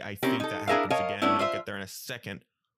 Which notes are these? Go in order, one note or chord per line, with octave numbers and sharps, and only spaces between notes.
C4 C#4 E4 G4 A#4
D#4 A4
D4 E4 G#4 A#4 E5 F5
A#4 C#5 D#5 F5 A5
A3 B3 C#4 D4 E4
F4 C5 E5